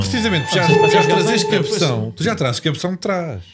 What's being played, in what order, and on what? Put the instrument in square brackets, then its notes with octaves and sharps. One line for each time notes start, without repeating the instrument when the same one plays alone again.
[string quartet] A5
[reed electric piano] F3 G#4 A4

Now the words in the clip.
Precisamente, já, já trazes cabeção. Tu já trazes cabeção de trás.